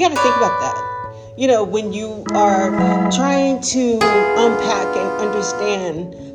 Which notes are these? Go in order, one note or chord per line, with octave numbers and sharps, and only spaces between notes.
B4 C#5 D5
G#3 E4
F#3 F#5
B3 F4 G#4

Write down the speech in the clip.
got to think about that. You know, when you are trying to unpack and understand